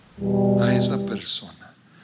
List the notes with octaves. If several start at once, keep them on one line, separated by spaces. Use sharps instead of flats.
E2 B2 G3